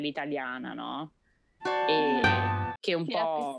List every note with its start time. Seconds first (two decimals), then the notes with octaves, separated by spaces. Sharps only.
1.65 F#4 C5 D5 A5
2.24 G2 A#2 F3 B3 G5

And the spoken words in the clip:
l'italiana, no? E mm. che un sì, po'...